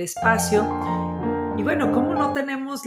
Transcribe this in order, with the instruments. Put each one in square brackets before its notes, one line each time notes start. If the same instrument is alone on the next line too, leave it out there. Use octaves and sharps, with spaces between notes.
[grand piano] F5
F2 G5
G5
D3 F3 A#3 G#5
C6
C6
F2 A#5
D3 F3 A#3
G2
D3 G#3 C4
G#5